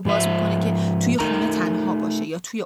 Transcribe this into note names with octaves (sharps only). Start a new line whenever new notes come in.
G#2 F3 C5 E5
A3 D#4 A#4 A#5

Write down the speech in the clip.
باز می‌کنه که توی خونه تنها باشه یا توی